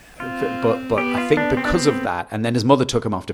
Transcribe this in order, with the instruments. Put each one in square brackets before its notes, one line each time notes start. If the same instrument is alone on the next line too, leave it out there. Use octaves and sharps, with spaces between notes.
[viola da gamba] C4 [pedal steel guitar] F4
[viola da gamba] B3 [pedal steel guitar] G4
[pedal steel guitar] F4
[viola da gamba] B3 [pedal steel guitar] D4
[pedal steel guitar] C4
D4
C4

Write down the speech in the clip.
but but I think because of that, and then his mother took him off to